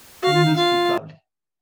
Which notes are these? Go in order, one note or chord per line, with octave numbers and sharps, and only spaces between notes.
F#4 F5
F4
D#4
F4 F5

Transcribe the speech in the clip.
indisputable,